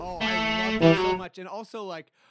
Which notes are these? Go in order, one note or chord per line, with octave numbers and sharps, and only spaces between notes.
A3
E3 G3
F#3